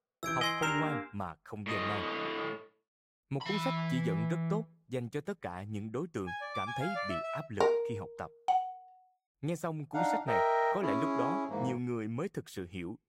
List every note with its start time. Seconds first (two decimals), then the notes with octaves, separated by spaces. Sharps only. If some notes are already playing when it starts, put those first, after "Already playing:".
0.23 E3 E6 G6 G#6 D7
0.41 D#5 G#5 C6 C7
0.62 D4 G4 A#4 G6 C7 E7
0.82 A#3
1.67 A2 D#5
3.41 E3 B5
6.27 G#5
6.41 D5
6.54 D6
6.67 G#5
6.81 F5
6.95 D5
7.10 E5
7.23 E5
7.60 A#4
8.48 F#5
9.94 D4 D#4 F5 F#5
10.27 A#4 D#5 E5 G5
10.82 C#4 E4 G#4
11.50 G#2 E3 A#3